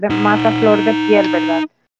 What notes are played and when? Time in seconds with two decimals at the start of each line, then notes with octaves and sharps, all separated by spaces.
0.10 D#4 F#5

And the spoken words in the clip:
de más a flor de piel, ¿verdad?